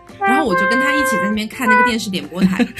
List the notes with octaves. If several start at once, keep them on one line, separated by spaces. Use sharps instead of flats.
G4
C5
B4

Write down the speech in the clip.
然后我就跟他一起在那边看那个电视点播台，